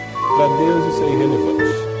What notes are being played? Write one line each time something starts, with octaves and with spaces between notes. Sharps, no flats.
C#6
C6
G4 A#5
A#4
A#4
G4
G4
D#4
G4
D#4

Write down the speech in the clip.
Para Deus isso é irrelevante.